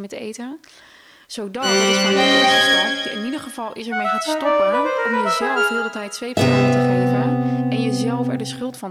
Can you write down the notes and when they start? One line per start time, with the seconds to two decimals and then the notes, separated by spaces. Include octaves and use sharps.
1.62 G3 G4 C5 F#6
2.16 C#4 C5 D#5 G5
2.51 G#6
3.92 F#5
4.04 E5
4.27 D#4
4.44 D5
4.73 B4
4.84 C5
4.97 A#4
5.12 B4
5.25 E5
5.41 G#4
5.56 F6
6.37 C3 B3 E5